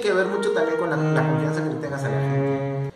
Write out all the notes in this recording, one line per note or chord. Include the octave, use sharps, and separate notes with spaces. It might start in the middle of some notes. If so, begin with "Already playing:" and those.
A#4
D#3
C#3